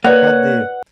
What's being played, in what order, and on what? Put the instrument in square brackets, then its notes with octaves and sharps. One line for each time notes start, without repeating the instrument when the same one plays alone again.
[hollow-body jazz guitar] A#3 [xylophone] B4 D5 [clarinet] C#5 [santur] F#5